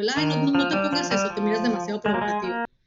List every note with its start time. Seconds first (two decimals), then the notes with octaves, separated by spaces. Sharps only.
0.17 D#3
0.55 F3
0.73 G3
0.93 F3
1.11 G3
1.30 F3
2.06 G#3
2.14 A#3
2.21 G#3
2.44 A#3